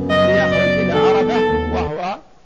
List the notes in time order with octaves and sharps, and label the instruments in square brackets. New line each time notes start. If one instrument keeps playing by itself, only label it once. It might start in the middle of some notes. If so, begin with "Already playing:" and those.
Already playing: [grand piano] F#2 C#3 B3
[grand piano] F#3 [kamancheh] D#5
[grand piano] C#3
[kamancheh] D5
[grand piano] B3
[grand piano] D#3 [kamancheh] A4
[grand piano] B3
[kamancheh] A4
[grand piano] D#2